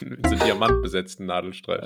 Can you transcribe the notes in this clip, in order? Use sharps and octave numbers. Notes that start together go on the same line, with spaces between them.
D#2 C4 E4 F5 B6
F#4 G4 A#4 D#5 G#5 A#5
A#1 G4 C#6 D6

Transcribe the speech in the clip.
Mit so diamantbesetzten Nadelstreifen.